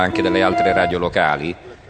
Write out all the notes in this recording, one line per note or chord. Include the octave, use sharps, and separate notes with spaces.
E4
F5